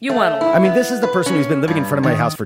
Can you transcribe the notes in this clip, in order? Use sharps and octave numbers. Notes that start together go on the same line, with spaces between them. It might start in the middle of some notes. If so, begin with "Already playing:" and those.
A3
E4
B3
B4
C#4
G2
D#3